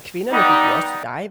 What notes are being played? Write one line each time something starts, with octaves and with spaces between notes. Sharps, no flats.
G3 B3 D#4